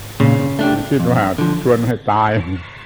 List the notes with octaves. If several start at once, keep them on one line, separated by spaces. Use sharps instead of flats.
A#2 C#3
A3 D4 G4
F2
D3 F3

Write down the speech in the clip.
มันคิดว่าชวนให้ตาย